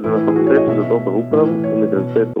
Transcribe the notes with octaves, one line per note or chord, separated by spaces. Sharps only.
A2 E3 E4
G#4
F#4
C#5
D#5
B2 E5
A2 E3
C#5
B2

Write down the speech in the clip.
da na Fakultetu za dobru upravu Univerziteta